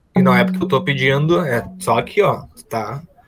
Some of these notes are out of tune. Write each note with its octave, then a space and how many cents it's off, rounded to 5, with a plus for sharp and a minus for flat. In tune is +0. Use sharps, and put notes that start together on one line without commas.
F#3 +5